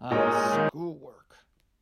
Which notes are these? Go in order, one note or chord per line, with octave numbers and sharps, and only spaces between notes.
A#2 G#3 D#4 A#4 C#5
D#3